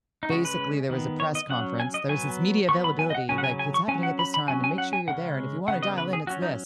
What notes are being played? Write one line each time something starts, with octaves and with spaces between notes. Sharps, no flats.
D#4
C#3 G#3 C#4 F#4
B4
D#3 B3
C#5
D#5
F#3 C#4 F#5
G#5
D#5
F#3 B3 G#5
F#3 B3 C#6
B5
G#5
D#5
F#5
C#3 F#3 C#4 G#5
F#5
G#5
G#5
C#6
F#3 C#4 G#5
F#5
B5
B5
F#3 C#4 G#5
G#5
F#5
G#5
C#3 G#3 C#4 F#5
C#3 B3 F#5
D#5
B4
G#4
F#3 C#4 F#4
D#4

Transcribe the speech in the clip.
basically there was a press conference. There was this media availability like it's happening at this time and make sure you're there and if you want to dial in it's this.